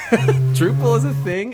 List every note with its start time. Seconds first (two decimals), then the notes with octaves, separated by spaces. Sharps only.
0.16 C3
0.64 C#3